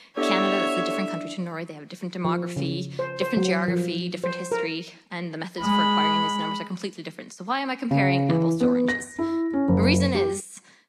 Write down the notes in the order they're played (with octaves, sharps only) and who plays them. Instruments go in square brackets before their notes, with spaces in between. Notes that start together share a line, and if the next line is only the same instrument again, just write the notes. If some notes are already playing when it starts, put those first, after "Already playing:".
[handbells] B3 G4 A4 [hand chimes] D4 E4 D5 [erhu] C#5 [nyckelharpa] E5
[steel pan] F3
C#3
C5
C5
F#3
F3
C5
A#4
[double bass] G#3 [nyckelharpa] B5
[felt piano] C#3
E3
B3
A#6
E4
C#4
F#1
G4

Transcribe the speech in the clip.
Canada, that's a different country to Norway. They have a different demography, different geography, different history, and the methods for acquiring these numbers are completely different. So why am I comparing apples to oranges? The reason is